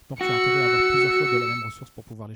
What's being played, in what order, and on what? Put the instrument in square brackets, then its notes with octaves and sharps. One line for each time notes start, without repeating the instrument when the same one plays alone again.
[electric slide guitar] F#4 [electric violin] E6 C#7